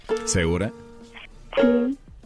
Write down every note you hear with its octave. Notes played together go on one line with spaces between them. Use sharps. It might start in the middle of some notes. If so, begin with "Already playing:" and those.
A#3 A4
G#4 A#4 C#5